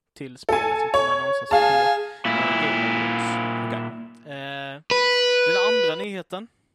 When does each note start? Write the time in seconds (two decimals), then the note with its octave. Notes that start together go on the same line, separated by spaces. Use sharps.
0.49 A4 G#5
0.94 C#5
1.51 G#4 F5 A5
2.25 A#2 E4
4.91 B4